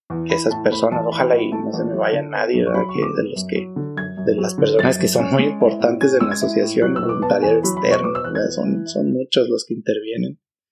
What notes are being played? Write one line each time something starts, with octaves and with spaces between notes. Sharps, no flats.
E2
E3 B5
A2 A5
A3 B5
A1 A5
E3 B5
A2
A3 A5
A1
F#3
D3
B3
F#2
C#6
F#3 B5
C#6
D3
D6
B3
F#2
F#3
D3
F#2 G#6
F#2
F#3
D3
F#2 A6
F#2
C#4
G#3
E4
A2
C#4 G#6
G#3 E6
G#6
E4
A2
F#3 F#6
E6
B2
D6
B3 A5
E2 G#5
F#3 B5
B5
B2
C#6
B3 D6
E6
E2 F#6
G#6
B3
E3
E4